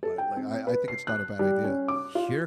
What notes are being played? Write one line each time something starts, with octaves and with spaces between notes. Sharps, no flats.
A4
G5
C4
B4
C7
F#6
G3
C#4
D6
F4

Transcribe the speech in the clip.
but like I, I think it's not a bad idea. Here